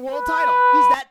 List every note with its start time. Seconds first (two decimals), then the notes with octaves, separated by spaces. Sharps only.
0.11 B4